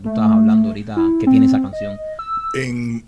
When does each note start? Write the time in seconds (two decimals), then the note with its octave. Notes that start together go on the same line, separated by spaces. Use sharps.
0.05 A3
0.97 E4
1.27 C4
1.73 D#5
2.19 E6